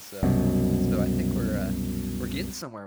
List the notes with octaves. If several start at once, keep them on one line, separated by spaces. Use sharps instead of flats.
C2 F#2 B2